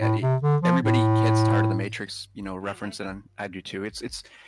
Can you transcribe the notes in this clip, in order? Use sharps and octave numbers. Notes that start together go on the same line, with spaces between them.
A2
C3
D3
F3
A2